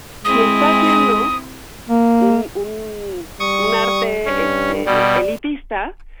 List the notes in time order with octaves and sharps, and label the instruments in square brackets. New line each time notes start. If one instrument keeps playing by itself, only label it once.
[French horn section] G#3 [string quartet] C4 E4 [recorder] D#6
[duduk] A#3
[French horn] G3 [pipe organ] C#6 D#6
[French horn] G2 [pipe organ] C#4
[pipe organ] B2 G3 [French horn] D5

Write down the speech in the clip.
si está haciendo un, un, un arte este, elitista,